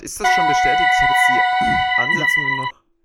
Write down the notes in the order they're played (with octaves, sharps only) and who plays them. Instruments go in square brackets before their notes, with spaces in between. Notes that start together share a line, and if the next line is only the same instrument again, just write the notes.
[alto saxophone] F#5 [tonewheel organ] B5